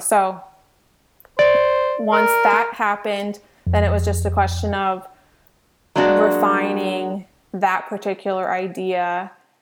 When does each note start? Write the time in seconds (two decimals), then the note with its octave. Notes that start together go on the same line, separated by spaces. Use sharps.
1.39 C5 D5
2.13 A#4
3.67 F2
5.96 F#3 G#3 A#3 D4 F#4